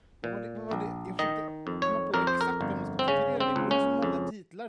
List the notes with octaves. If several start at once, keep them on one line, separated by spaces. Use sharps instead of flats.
A#2
A#1
D#3 D#5
F2
C#5
F2 A#4
C5
A#4
G1
C4
C#3 C#4
C4
C#2
C#4
F2